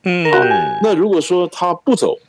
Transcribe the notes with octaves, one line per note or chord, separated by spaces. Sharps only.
A#4
F#4
G4
G#5